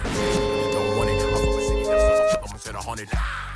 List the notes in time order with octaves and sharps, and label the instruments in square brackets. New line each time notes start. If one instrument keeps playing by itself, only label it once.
[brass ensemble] A3 C#4 G#4 [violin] C5 A5
[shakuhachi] D#5